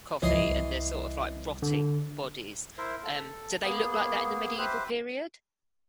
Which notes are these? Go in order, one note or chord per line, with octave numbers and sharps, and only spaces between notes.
G#1 C#2 E3 F3 C#5 D#5 C6
C2
D3
E4 A#4 C5 E5
A4
A#3 B3 G#4
G4 B4 C5 E5